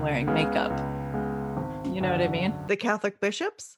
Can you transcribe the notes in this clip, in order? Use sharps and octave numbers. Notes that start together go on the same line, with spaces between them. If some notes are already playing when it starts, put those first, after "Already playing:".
Already playing: C#2
C#3 G#3 B3
C#2
C#3 G#3 B3
G#1
F#2 D3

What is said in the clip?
wearing makeup. You know what I mean? The Catholic bishops?